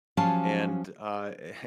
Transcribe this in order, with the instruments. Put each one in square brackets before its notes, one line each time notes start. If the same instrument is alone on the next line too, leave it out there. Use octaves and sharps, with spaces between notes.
[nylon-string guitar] F3 F#3 C#4 G4 F5 A5